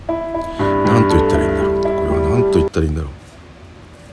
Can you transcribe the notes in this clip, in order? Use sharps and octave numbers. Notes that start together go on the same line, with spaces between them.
E4
E4
G2
G2
A4
E4
G3
E4
G3
G3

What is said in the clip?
何と言ったらいいんだろうな。これは何と言ったらいいんだろ